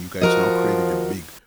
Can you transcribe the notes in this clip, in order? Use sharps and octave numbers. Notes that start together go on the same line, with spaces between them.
F3 F#4 A#4 D#5